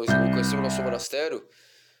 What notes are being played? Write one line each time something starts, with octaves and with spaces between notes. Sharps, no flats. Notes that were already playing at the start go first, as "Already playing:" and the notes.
C2 G6